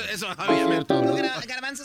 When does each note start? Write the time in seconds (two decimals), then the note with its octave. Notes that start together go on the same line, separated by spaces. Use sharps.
0.48 C#4 E4 G#4 A4 F5 C6
0.90 C#4 E4 F4 G4 D5 G5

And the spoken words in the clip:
eso no es cierto. Tú, Garbanzo,